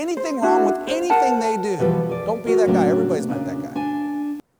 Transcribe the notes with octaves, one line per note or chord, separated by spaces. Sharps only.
C5
D4 E4 F#4
C5
A#4 F#5 A5
B2 E3 F3 G3 A4 B4
G#4 D5
F#4 A#4 D#5
A2 C#3 F#3 A#3 D4
A#2 C#3 D4
D4 G#5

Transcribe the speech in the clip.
anything wrong with anything they do. Don't be that guy. Everybody's met that guy.